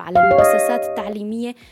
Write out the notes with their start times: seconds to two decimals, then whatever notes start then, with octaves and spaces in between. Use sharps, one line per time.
0.15 F5
0.23 G4
0.31 C#5
0.38 D#5